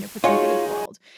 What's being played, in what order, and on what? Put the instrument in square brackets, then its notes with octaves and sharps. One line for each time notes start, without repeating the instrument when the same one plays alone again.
[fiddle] G#3 [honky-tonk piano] D#4 F#4 G#5 [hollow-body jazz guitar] F4 [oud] C#5